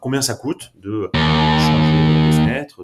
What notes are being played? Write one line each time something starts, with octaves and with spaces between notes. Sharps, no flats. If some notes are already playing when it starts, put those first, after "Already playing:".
D#2